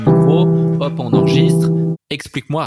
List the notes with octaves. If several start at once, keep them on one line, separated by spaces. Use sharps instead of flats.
E3 G3
E3 G3
E3